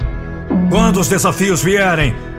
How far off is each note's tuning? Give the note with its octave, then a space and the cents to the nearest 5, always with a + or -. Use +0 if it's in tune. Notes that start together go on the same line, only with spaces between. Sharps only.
F#3 -45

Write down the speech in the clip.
Quando os desafios vierem,